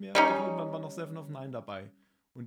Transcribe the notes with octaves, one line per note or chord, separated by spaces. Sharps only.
G3 C#4 D#4